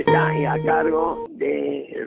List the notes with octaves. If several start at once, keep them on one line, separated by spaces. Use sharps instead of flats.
D#3 E4 A#4
A#3 B4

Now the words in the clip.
está a cargo de